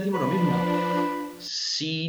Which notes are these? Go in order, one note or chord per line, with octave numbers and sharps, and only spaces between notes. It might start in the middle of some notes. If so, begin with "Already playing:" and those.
F3 D4 B4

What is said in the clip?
decimos lo mismo. Si